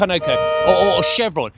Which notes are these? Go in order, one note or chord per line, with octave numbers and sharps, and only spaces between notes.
A#4 D#5